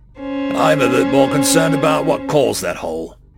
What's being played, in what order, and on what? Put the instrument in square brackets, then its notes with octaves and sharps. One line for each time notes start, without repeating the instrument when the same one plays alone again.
[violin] C#4 C5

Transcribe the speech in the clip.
I'm a bit more concerned about what caused that hole,